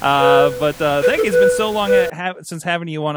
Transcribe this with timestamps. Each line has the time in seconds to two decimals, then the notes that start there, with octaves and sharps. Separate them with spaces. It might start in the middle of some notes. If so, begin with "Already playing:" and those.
0.19 B4
1.02 B4
1.17 A4
1.31 B4
1.87 B4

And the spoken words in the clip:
uh, but uh, thank you. It's been so long ha- since having you on.